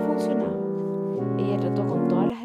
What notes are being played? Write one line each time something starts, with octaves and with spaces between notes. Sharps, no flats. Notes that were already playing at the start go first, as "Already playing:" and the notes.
Already playing: F#3 A3 D4 F#4 A#4
E3 G3 B3
B2 G#3 C#4 F#4
D3 F#3 A#3 C#4 F4